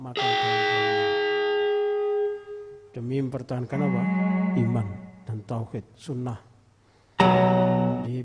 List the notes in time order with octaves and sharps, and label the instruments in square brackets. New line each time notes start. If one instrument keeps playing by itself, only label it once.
[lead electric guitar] G#4 G5
[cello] F#3 G#3
[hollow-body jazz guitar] B1 F#3 A#5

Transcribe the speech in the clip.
makan daun-daunan demi mempertahankan apa? Iman dan tauhid, sunnah. Jadi